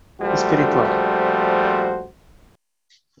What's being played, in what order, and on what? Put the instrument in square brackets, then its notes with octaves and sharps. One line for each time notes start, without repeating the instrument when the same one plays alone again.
[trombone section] A#1 F3 G3 A3 F#4 C5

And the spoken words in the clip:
espiritual.